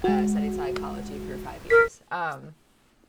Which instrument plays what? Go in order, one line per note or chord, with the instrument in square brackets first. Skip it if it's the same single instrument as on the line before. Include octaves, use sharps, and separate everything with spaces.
[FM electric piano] G#3 F#4
[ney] A#4 [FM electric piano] B6